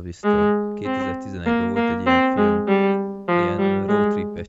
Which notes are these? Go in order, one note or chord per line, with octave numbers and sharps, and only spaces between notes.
G#3
C4
A#3
A#3
C4
G#3
G3
F3
G3
G#3